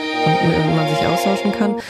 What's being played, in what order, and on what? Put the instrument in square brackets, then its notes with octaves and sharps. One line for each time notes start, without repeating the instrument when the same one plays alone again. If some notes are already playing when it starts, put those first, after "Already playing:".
Already playing: [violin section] D#4 A#4 D#5 G5
[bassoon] A#2
C3
A#2
[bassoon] A#2 [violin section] F4 A#4 C#5 F5 G#5
[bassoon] C3
A#3